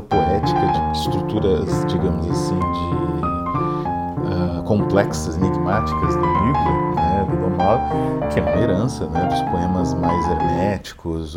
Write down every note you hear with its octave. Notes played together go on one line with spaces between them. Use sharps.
D#2 G5
D3 F3 G#5
G5
G#5
D#2
D3 F3
D#2
D3 F3
D#2
D3 F3
F2 C6
D3 F3
F2 D#6
C6
D3 F3 D6
F2 G#5
D3 F3
F2
D3 F3
D#2
D3 F3
D#2 D6
C6
D3 F3 D6
B5
D#2 C6
G#5
D3 F3 B5
D#2 G#5
D3 F3
D2 G5
C3 D#3
D2 D5
D5
C3 D#3 D#5
D2
C3 D#3 G5
F5
G5
D2 G#5
C3 D#3
G#5
D2 B5
G#5
C3 F3 G#5
G#5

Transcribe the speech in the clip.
poética, de estruturas, digamos assim, de uh, complexas, enigmáticas do Mugler, né, do Domal, que é uma herança né, dos poemas mais herméticos